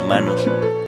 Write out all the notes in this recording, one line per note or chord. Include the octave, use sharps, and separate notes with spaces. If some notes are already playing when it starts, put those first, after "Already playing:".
Already playing: A#1 C#5
A#2 F3 C#5
A#1 B4
C5
A#2 F3 B4
A4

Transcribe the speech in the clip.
humanos,